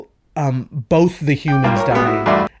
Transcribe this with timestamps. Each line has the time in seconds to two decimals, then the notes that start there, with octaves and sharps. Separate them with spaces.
1.48 G5 D6
1.64 G2 A#2 A#3 G5
1.77 A#4 C#5
1.91 B2 G3 G#3 B3
2.05 E4 F#4
2.26 E2 G2 A3 F#4 D5 C6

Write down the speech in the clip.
um, both the humans dying,